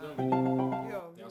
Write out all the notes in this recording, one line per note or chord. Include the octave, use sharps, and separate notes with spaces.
C3 E5 G5
F5 A5
F5 A5
G5 B5
F5 A5